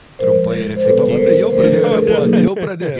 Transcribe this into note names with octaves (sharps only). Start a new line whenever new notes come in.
A#2 F3 G#3 A#4 C5
C5
A#2 G3 B3 A4 B4
A#4 C5
C#3 F3 A3 D4 A#4 C5
A4 B4
G#4 A#4
B2 F#3 A#3 D#4 G#4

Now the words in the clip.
trumpai ir Va, efektyviai. matai, jau pradėjo repuoti, jau pradėjo.